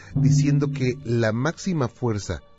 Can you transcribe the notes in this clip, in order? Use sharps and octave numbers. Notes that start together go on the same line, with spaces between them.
D3 C4 C#4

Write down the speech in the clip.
diciendo que la máxima fuerza